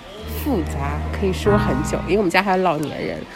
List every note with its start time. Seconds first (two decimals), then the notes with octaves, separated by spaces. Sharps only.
0.20 D#2
1.45 B1 D#3 G#3 D#4